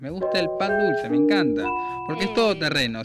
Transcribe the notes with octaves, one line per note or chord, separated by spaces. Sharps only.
F#4 B4 C#5 D#5 G5 C6
G#4 E5 G5 G6
D4 A#4
F4 F#5 B5 E7